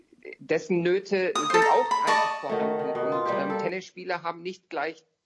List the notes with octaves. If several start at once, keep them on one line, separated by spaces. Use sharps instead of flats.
D#6
A4 C5
A#5
B5
D5 D#5 A5 C#6
D#3 F#3 A3
D#3
B2
F4
G3 A#3 G4
A4